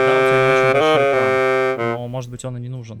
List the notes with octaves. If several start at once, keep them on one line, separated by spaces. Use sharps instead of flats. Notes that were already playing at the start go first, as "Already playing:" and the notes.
Already playing: C3
C#3
D#3
C#3
C3
A#2